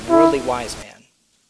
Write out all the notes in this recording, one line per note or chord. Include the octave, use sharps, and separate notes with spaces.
E4